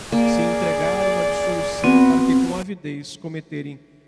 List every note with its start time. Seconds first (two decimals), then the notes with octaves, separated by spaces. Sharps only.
0.12 A#3 G#4 D5
1.84 B3 C4 F#4